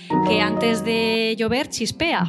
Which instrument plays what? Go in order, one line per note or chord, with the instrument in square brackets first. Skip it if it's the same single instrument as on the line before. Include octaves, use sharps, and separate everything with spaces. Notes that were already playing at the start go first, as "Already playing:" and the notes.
[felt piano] D#3 F#3 B3 A#5
C#5
D#5
D#5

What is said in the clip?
que antes de llover chispea.